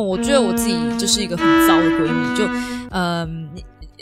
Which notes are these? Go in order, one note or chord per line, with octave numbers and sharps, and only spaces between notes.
A#3
D4 E4
B3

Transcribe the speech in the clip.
我觉得我自己就是一个很糟的闺蜜，就嗯，